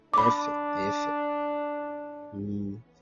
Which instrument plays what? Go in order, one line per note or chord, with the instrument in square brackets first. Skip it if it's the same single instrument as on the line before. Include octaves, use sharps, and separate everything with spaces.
[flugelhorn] D4 [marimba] B5 D6